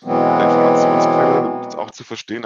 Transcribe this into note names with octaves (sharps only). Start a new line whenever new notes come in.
B2 E3 F#3 G#3 B3 C4